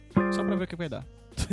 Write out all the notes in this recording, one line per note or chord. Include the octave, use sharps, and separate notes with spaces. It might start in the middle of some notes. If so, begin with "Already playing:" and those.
G3 F4 G#4 C5 D5